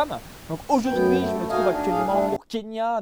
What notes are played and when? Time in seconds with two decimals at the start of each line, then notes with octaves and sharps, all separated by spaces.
0.86 F#2 B3 G5
1.20 A3
1.50 D#4 F#4 D#5 F5 G#5
1.71 D4
1.90 A2 G#4 F5
2.09 G3 A3 D4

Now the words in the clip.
Donc aujourd'hui, je me trouve actuellement au Kenya.